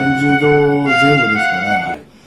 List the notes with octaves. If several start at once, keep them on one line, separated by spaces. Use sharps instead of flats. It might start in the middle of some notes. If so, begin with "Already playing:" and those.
Already playing: F#5
F5
F#5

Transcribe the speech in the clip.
30度前後ですから、は